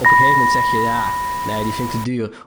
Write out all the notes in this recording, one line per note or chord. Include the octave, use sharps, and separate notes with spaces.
B5 A#6